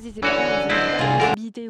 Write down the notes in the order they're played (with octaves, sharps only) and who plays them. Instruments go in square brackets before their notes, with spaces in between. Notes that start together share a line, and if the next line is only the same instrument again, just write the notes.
[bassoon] D3 [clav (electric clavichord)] E3 F#4 C#5 [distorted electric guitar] C#4
[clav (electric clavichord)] C4 E4 [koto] B4 [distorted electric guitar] D5 D#5
[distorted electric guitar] C2 [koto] F4 G#4
[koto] D3 A3 D4 [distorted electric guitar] D#3 G3 [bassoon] F#4 [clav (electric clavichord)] A#4